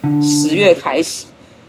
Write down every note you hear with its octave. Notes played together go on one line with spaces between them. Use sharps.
D3